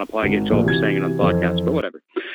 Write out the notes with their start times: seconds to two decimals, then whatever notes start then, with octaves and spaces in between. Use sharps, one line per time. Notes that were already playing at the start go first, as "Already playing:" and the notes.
0.23 G#1
0.50 A#1 A#2 A3
0.64 C3 E3 F#4 G#6
1.20 F2 E3 A4 C5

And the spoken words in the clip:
I'll probably get in trouble for saying it on the podcast, but whatever.